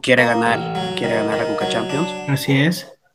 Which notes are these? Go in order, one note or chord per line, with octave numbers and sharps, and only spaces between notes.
A#3
A1
F#3
D#3
D#3
F#3
D4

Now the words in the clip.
quiere ganar, quiere ganar la Conca Champions. Así es